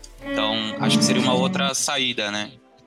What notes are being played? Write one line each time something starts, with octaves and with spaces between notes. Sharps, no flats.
C#4
A2 C#3 E3 G#3 A#3 D4
F#3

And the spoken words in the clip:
Então, acho que seria uma outra saída, né?